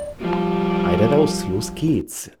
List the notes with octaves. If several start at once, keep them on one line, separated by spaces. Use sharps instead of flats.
F3 G3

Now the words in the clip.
Eiderdaus, los geht's.